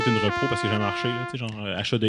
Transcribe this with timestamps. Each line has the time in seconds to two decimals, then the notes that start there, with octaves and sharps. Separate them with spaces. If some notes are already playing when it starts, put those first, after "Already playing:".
Already playing: A4
0.29 F4
0.79 F4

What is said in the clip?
être une repro parce que j'ai jamais marché, là, tu sais, genre euh, achat de